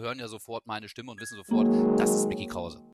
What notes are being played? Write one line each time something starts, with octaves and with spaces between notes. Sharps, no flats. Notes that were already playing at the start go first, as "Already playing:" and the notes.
G#6
D#3 F#3 G#3 A#3